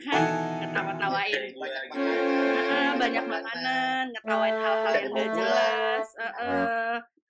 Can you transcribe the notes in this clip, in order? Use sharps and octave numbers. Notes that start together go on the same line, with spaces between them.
B2 D#3 E3 A4 F#5 G#5
C#4 F4 A4 C5 G5
A3
A3
F#2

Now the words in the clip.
kan. Ngetawa-tawain gua banyak gitu ya. makanan Heeh, banyak makanan, ngetawain hal-hal yang gak jelas. Heeh.